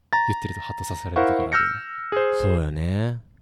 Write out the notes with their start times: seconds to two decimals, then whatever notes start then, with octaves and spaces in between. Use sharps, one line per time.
0.13 A#5 A6
1.16 E4 A#4 C5 F5 F#5 C#6
1.52 E6 F6 G6 A#6 C#7
2.12 G#4 C5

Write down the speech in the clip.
言ってるとハッとさせられるところあるよね。そうよね。